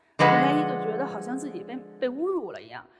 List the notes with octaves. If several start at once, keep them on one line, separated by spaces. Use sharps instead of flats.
D3 F3 G#3 B4 F#5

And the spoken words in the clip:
热扎伊就觉得好像自己被被侮辱了一样，